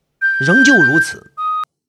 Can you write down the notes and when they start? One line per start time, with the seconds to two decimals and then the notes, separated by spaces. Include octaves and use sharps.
0.22 G6
1.38 D#6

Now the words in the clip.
仍旧如此。